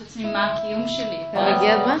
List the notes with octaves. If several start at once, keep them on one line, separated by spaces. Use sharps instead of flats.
E4
F#3 G3 B3